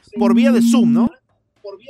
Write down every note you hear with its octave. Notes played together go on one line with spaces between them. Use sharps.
A#3
A#3